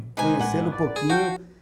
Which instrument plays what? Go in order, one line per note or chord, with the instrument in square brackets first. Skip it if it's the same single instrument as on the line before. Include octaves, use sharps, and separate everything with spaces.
[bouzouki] C3 D#4 C5 [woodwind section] G#3 [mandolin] B4 G#5
[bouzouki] A#3 F#5
[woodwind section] D5
[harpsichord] G#4
[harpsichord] F#4 [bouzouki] F5 A5 [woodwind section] G5